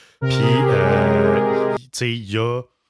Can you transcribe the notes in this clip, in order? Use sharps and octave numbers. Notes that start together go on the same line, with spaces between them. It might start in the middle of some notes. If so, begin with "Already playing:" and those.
C3 A#4
C3 G#4
C3 G4
G#3 G4
C3
G#3
C3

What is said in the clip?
Puis, tu sais, il y a.